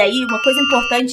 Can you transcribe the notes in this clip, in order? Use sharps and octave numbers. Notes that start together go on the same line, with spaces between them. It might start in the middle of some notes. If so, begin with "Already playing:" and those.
Already playing: F6
D6 F6 E7
F7
F7
D6 F6 E7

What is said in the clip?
aí, uma coisa importante,